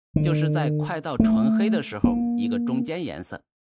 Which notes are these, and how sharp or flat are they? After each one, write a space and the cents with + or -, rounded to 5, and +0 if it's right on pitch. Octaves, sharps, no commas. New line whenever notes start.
D3 +45
A3 +5
A#3 +30